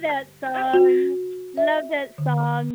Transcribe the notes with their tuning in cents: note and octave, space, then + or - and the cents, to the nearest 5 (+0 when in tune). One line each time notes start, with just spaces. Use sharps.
F#4 -20
E5 -5
D3 +20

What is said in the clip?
that song. Love that song.